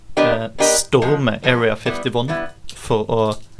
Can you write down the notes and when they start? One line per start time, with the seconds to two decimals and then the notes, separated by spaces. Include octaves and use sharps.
0.17 B3 D4 G4 A#4 D#5
0.58 B3 D4 G4 A#4 D#5
1.02 F3 G#3 B3
1.43 F3 G#3 B3
1.86 G3 B3 E4
2.28 G3 B3 E4